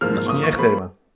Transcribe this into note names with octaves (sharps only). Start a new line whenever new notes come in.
G#2 F3 A#3 F6
D#6
C#6
F3 A#3 B5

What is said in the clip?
Nou, Dat is niet echt thema.